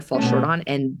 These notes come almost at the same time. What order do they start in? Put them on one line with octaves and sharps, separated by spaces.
C#4 A3 B2 B3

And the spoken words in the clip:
fall short on. And